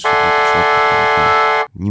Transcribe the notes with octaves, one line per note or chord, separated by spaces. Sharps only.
A4 D5 E5 F#5 G#5 C6